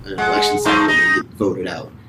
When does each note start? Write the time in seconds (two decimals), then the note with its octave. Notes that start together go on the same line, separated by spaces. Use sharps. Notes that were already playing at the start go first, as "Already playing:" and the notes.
0.18 G#3 F#5
0.65 G2 A3 D#4 C6
0.88 D#4 A#6